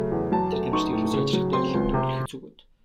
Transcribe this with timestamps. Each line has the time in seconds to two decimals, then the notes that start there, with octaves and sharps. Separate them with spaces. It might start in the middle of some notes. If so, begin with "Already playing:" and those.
Already playing: C#3 F#3 A3
0.12 E2
0.32 F#3 A5
0.52 A3
0.73 D#4 C#6
0.92 A2
1.13 C#3
1.33 F#3
1.53 C4 C6
1.74 C#2
1.94 C3